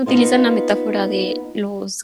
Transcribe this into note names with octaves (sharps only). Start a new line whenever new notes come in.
A#3 B3 D#4 F4 C5